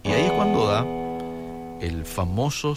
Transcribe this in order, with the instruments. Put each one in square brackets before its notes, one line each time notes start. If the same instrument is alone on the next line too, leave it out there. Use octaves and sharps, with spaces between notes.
[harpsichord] E2 B3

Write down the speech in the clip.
Y ahí es cuando da el famoso